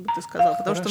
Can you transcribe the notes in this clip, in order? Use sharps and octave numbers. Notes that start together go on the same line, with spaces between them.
A#5
F5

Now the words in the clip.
бы ты сказал? Потому что